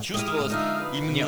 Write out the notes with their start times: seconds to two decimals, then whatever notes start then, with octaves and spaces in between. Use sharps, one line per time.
0.14 G#3 E4 G4 D#6 F6
0.50 F2 D3 D#4 E5 F5
0.82 B4